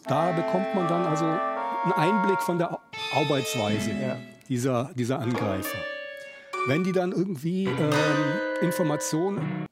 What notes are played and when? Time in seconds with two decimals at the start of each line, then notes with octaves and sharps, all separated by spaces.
0.07 A3 C4
0.80 D5
1.56 A#4 C#5 F5
2.93 A4 A5 D#6
3.35 D#5
3.69 B2 G#3 C#4 E5
5.21 F3
5.34 C#4 D#4 A#4 C5
5.65 C#5 D5
6.53 F#4 D6
7.66 B2 C#4 B4
7.92 D#4 B4 C5 D5 D#6
9.37 D#3 F#3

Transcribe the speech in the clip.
Da bekommt man dann also einen Einblick von der Arbeitsweise ja. dieser, dieser Angreifer. Wenn die dann irgendwie ähm, Informationen